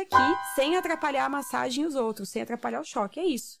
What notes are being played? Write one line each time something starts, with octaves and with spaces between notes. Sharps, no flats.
G5 B5 C6 F#6 G6